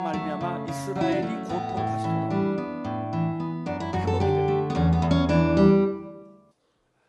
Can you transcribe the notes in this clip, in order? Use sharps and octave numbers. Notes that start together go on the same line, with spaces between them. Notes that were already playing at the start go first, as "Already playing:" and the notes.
Already playing: F#3
A3
C#3
C#3
F#3
E4
D4
A3 C#4
A2 B3
A2
E3 C#4
G3 D4
B3
A2
E3
B3
F#2 D4
E4
F#2 F#4
A4
D3 G4
A3
B3
E2 C#4
B3
E2
C#4
E3 D4
G3